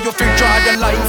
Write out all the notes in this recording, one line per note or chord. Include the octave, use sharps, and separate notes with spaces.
F#4